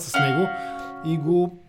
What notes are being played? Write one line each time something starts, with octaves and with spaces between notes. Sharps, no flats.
C#4 F#4 F5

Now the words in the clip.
с него и го